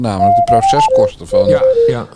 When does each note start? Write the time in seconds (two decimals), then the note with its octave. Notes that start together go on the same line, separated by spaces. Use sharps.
0.19 F5
0.47 F5
0.61 G5
0.75 A5
0.90 C5
1.32 C5
1.46 C5
1.60 C5
1.75 A#4